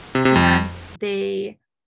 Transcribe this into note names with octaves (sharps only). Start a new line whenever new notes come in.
C3
C3
F2